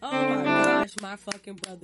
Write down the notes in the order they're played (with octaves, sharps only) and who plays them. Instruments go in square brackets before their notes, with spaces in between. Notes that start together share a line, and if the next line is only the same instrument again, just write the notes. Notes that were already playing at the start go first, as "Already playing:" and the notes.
[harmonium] D3 [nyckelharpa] C4
[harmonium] G3 C4 E4 [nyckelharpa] D4